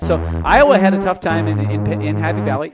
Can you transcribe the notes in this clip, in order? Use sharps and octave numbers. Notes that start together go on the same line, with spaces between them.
E2
F#1
G3
G#2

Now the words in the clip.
So Iowa had a tough time in, in, in Happy Valley.